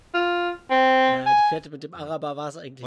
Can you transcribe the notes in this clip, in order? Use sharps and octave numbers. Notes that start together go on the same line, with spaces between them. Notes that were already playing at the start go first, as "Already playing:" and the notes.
F4
C4
G#5